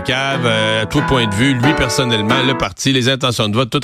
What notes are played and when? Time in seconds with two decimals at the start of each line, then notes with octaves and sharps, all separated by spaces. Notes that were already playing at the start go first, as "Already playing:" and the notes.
Already playing: F#3 A3 C#4
0.31 A2 E3 B3
0.97 E2 B2 G#3 B3
1.63 G#2 G#3 D4 F#4 A4
2.29 F#3 B3 E4